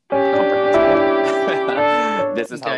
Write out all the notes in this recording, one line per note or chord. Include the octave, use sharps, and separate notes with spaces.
C#4 G4
D4
D4
D4
E4
D4
E4
D4 A4
C#5